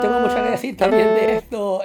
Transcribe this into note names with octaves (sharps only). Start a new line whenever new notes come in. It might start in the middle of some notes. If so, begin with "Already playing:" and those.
Already playing: B3
G3
A3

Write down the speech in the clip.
tengo mucho que decir también de esto.